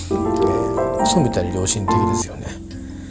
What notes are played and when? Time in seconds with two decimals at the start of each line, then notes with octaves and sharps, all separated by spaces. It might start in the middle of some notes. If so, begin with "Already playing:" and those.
0.10 A2 G3 A#3 E4 G4
0.25 F4 A4
0.40 G4 A#4
0.55 A#4 D5
0.77 C5 E5
0.99 A2 G3 A#3 G5 A#5
1.88 A#2 A3 A5 C6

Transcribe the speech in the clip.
えー、嘘みたいに良心的ですよね。